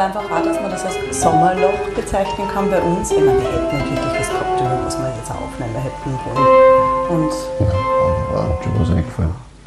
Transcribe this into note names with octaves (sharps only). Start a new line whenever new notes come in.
G3 F4 F5
D#5
E3 E4 E5
C4 D#4 D#5
E3 F#4 F#5
G3 G#4 G#5
C4
G5
E3 F#4 F#5
E3
G3 G#4 G#5
G3
E3
E3
E3 A#4 A#5
G3 A4 A5
E3 G#4 G#5
E3 A4 A5
D#4
D#4 G4 G5
C4 F#4 F#5
D#5
C4 E4 E5
F3
F5
C4 E4 E5
C4 E4 E5
G#3 F4 F5
F3 F#4 F#5
F3
C4 E4 E5
F3
F3
F3
C4
C4
F3
D4
F3
F3
F3 C4 C5
F3
F3
F3
F3
F3
F3
A3
A3 C4 C5
F3
F3
F3
F#3
B3
B3